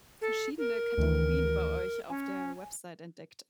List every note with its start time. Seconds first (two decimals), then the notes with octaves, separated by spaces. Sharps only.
0.21 A4
0.58 A#4
0.97 D2 D#3 E3
2.10 C#4 G#5